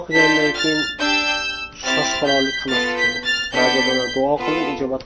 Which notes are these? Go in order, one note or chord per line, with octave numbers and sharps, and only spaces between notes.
D4 F4 A4 G6 B6
F6 A6
D4 G4 E6 G6
C4 E4 G4 F6 A6
G6 B6
B3 F4 A4 F6 A6
G6 B6
F6 A6
B3 D4 A4 G6 B6
B3 F4 A4